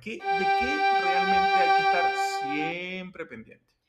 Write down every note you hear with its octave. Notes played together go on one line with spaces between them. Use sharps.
G4 G5